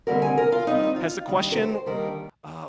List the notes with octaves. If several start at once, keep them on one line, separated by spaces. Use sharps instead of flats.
D#2 D3 G3 C4 A#4
G#5
A#4
F4
D#2 D3 G3 C4 D#4
F4
D#2 D#3 G3 D4
A#4
C5
D#2 D#3 G3 D4 A#4